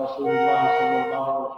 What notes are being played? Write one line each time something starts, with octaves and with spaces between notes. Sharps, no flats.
A#4 F#5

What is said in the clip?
رسول الله صلى الله